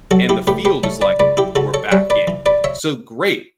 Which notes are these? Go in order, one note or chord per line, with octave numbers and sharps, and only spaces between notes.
F#3 F#4 A4
E4 G4
A2 G4 B4
G4 B4
A3 A4 C#5
B4 D5
C#2 B4 D5
E4 G4
C#3 F#4 A4
A4 C#5
G3 C#5 E5
B4 D5
E3
B4 D5
C#5 E5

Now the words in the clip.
and the field is like, we're back in. So great.